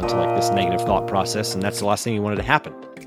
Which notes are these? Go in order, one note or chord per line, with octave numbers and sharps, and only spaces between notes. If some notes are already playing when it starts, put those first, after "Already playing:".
A#2 D#5 A5 A#5